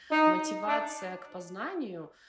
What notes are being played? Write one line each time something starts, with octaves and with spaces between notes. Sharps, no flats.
D#4
D4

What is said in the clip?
мотивация к познанию